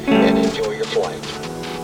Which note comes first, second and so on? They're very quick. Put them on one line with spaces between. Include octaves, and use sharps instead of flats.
C#4 A3 G3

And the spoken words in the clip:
and enjoy your flight.